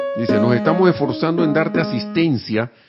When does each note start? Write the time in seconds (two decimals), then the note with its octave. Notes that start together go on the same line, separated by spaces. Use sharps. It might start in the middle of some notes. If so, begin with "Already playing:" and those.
Already playing: C#5
0.29 G#3
0.65 C#5
1.02 D#4
1.38 G#3
1.74 G#3